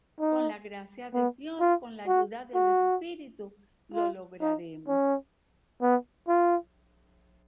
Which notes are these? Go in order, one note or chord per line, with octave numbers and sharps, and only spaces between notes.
D#4
B3
F4
F#4
F#4
F4
D#4
C#4
B3
F4